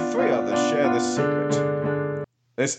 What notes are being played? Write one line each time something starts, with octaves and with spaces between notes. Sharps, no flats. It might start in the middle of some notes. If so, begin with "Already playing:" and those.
Already playing: B3 D4 F4
B3 D4 F4
B3 D4 F4
B3 D4 F4
D3 G#3 D4
D3 G#3 D4
D3 G#3 D4